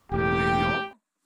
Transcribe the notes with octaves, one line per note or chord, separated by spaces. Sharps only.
E1 A2 G4 G5